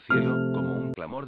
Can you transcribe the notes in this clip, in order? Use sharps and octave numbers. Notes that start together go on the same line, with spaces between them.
C3 F3 A3 C4 F6